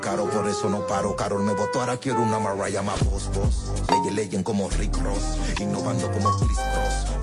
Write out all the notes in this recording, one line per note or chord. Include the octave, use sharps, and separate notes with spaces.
G#4
C5
B4
A4
C#3 A#5
F3
C#6
C3 G5